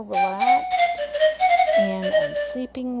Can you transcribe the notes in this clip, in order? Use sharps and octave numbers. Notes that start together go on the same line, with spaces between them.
G5
G5
F#5
F#5
F5
D5
D5
D#5
F#5
F5
F#5
D#5
E5
D5
D#5
D5
D5